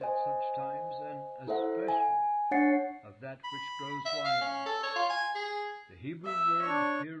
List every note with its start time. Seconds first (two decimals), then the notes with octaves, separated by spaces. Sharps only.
0.01 C5 D#5 G#5
1.47 E4 A4 C5 E5 F#5
1.88 G#5
2.51 D4 C#5 F#5 A6 C7 C#7
3.44 B5
4.05 E5
4.25 F5
4.41 C#4
4.66 A4
4.83 C#5
4.95 F4
5.10 G#5
5.35 G#4
6.25 E5
6.62 D4 C#5